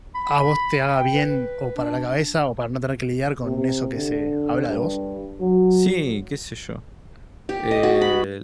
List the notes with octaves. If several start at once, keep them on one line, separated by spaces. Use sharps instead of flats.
B5
G5
B4
D4
C3
D3
G2
F#3
G4
D#5
F#4
B5